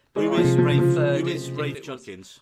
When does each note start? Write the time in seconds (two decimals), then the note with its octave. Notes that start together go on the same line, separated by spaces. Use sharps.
0.16 G#3
0.37 F3
0.44 C3
0.58 F3
0.72 C#3
0.79 F3